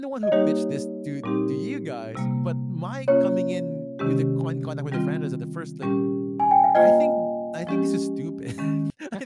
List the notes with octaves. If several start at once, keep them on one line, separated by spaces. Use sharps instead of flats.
D#5
G3 A#3 D#4 G4 C#5
A#2 G3 C4 D#4 G4
C3 G3 A#3
A#3 C#4 F4 C#5
C3 D#3 G#3 C#4 G4
D#3 G3 C4 F4
A#2 G3 C#4 G4
G#5
G5
F5
A#3 F4 C5 D#5
F3 G#3 C#4 G4
D#3 G#3 C#4